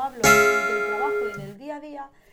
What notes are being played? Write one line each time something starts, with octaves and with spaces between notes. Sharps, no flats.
C#4 F4 G#4 E5